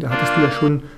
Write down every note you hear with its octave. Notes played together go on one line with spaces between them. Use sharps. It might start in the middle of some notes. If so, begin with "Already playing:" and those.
A#3 D4 F4